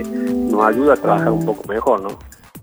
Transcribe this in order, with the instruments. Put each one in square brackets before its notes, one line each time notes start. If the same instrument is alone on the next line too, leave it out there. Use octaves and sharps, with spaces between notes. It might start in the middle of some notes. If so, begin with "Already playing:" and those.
Already playing: [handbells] A3 C4 G4
[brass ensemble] B3
[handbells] D4 G4 D5
[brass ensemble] E3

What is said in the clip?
eh, nos ayuda a trabajar un poco mejor, ¿no?